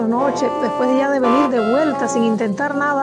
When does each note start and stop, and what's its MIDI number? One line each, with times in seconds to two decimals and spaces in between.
0.18 0.38 47
0.18 0.38 53
0.38 1.04 62
1.23 1.46 60
1.23 1.46 62
1.23 1.46 65
1.23 1.46 67
1.23 1.46 71
1.57 1.92 76
1.57 1.92 77
1.92 2.33 61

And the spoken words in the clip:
la noche, después de ya de venir de vuelta sin intentar nada?